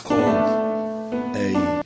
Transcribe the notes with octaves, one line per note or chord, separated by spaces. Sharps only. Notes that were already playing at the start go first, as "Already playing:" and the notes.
D4
B3
A3
B3
D4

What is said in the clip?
called a